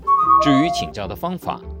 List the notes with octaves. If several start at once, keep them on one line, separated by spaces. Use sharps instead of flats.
C#6
D#6
C#6
D#5
F5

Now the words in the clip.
至于请教的方法，